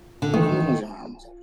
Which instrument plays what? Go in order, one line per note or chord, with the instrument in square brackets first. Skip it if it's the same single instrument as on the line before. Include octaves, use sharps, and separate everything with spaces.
[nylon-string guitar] D3
[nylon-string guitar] D#3 [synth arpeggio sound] E3 A3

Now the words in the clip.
¿Cómo nos llamábamos?